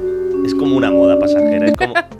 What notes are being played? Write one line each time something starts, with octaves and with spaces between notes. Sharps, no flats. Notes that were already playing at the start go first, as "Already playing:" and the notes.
Already playing: F#4
G4
C#4
C#4
D5
D4
A3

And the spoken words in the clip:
Es como una moda pasajera. Es como.